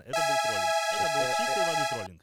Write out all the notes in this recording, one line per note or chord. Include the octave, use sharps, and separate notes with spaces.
E5 G#5